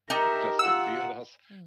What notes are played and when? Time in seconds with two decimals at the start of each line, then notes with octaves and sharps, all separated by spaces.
0.10 D#4 G4 A#4 E5 A5
0.59 F4 F#5 E6